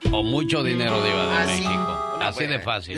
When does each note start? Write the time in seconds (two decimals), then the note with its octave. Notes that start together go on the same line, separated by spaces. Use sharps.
0.01 E4
0.65 F3
0.88 F#3 C#4 D4 G#4 D5 E5
1.64 G4 G#4 E5 D#6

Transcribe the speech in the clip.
O mucho dinero, Diva de Así. México. No, así bueno, de fácil.